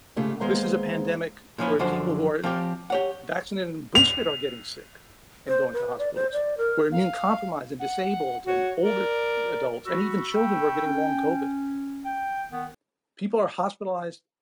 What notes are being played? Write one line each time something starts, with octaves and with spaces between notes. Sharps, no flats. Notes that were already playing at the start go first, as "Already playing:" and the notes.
G#2 C#3 A3 F4 G4
D#2 G#3 B3 C5 F5 A#5
A#2 F3 C#4 E4
F#2 D3 F3 F#3 C5 F#5
F3 C4 F4 G4
G4 C#5 F#5
F7
C5
B4
D5
C5
D5
A#4
F5
F#5
F#4 C#5
A#4 D5
F#4 B5 C#6 E6
G5
C#4
G5
D#3 B3